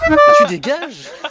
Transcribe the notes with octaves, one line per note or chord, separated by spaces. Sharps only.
E5
D#4
D5